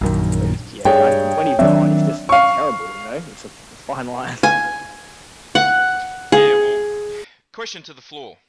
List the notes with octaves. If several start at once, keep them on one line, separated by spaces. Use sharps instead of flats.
A#1 F#2 D#3
G2 G#4 C#5 G5
D#3 F#3 C4 D4 E5
F5 C#6
G#5
F#5
G#4